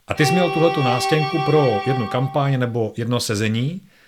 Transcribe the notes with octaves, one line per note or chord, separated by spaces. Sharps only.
G4 C#6